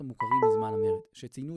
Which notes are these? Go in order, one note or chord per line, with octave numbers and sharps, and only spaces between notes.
B5
B5
A4